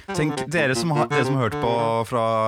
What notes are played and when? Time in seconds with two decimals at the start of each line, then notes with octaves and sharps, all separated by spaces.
0.08 G3
0.15 F3
0.23 D#3
0.29 D3
0.36 C3
0.57 A2
0.75 A#2
0.95 A#2
1.11 D3
1.24 C3
1.52 D3
1.65 C3
1.78 D3